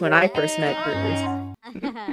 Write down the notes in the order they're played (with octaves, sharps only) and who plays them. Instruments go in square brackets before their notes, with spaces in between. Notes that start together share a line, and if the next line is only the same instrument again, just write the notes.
[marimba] G4 C#5 E5
[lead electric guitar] D#4
[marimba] G2 [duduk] C#4
[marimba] F#5 C6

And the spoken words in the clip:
when I first met Bruce.